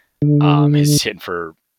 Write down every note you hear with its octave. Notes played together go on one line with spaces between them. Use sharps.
D3